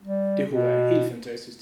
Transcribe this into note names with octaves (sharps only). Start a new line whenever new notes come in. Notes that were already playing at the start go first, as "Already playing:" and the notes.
G3
B2